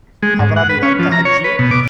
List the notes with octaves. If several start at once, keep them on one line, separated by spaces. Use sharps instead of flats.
G#3
G#2
F#5
B4
C#4
F3
A#5
C#5
B4
B2
D6